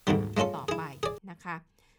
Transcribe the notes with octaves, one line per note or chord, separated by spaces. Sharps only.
D2 G#2 B2 D3 G3
G#3 A3 C#4 F4 A4
E4 G#4
G#4 D5